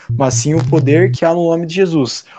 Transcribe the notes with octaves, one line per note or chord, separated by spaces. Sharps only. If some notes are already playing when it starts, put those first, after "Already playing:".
A#2
A#2
B2
C#3
B2